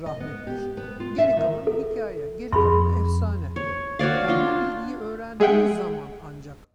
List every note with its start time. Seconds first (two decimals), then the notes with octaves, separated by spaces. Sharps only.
0.06 D#5
0.20 B3
0.47 G4
0.77 B3
1.00 F4
1.18 E5
1.37 D#3
1.67 A4
2.53 F2 C4 G#4 B5 C6
3.56 C#5
3.99 F#4 C#5 D5 F5
4.28 D4 F4
5.40 G#3 G#4 E5 F#5 G5